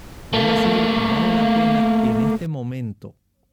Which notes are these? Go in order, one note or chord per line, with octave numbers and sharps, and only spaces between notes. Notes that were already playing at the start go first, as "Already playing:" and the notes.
A3 A#3